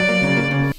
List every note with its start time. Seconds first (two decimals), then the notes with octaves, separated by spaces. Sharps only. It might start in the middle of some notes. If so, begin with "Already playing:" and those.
Already playing: F#3 D5
0.09 A#3
0.23 C#3
0.37 A#3
0.51 C#3